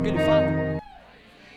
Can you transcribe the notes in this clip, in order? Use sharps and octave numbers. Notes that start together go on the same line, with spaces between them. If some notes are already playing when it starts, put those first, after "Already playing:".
Already playing: F2 C3 D#3
D#4